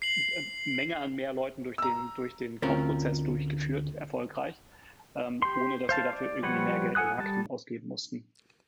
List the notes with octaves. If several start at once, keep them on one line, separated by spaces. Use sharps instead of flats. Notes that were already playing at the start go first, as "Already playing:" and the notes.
C7 F#7
A#5 E6
D2 C4 C#4 F4 A#4
G4 C6
C5 F5 A5
D5
F3 G3 B4 C#5 F#5
A4 F#5 G#5 D#6 F#6
G3 A5